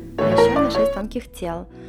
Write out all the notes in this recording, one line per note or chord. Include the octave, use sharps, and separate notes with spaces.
A2 E3 A3 C#5
C#5
A#4
D5
C#5